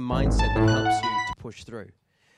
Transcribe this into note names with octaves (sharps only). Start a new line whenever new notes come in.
A1
G#1
A5
A2
F#6
F#5
B5
B6